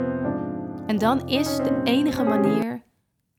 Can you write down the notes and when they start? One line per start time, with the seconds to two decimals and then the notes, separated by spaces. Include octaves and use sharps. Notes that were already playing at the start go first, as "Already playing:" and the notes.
Already playing: F2 C3 F3 B3 C4
0.24 G#2 F3 D4
0.97 F2 C3 F3
1.34 D#4
1.46 C#4
1.59 C4
1.71 A#2 F#3
2.08 C4
2.17 C#4
2.27 G#4
2.35 G4
2.44 E3 G#4